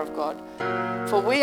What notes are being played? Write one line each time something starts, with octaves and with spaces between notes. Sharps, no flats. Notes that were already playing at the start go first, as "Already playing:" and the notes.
Already playing: F#3 A#3 D#4
A#2 F#3 A#3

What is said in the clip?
of God. For we